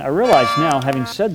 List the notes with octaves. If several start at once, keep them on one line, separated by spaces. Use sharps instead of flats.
A#3 F4 D5
A#3 F4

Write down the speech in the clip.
I realize now, having said